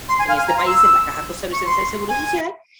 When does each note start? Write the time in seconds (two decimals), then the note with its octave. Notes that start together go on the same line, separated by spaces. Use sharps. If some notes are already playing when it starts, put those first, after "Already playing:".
0.09 C6
0.19 G#5
0.29 F5
0.38 G#5
0.47 A#5
0.57 C6
0.66 E6
1.53 C#6
1.66 C6
2.09 G#5